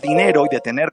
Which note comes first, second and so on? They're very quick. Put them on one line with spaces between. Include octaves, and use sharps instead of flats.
C#5 F5 C5 A#4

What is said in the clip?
dinero y de tener